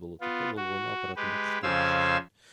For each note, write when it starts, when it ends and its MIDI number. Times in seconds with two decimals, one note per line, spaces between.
0.21 0.50 59
0.21 0.50 65
0.57 1.11 66
1.16 1.58 56
1.16 1.58 67
1.16 1.58 71
1.63 2.17 41
1.63 2.17 49
1.63 2.17 72
1.63 2.17 77
1.63 2.17 80
1.63 2.17 88